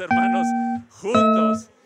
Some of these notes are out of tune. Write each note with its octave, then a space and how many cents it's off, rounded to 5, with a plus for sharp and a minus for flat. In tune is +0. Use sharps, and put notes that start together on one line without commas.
A#3 +20 G5 -20
A3 +20 D#5 +45 E6 -35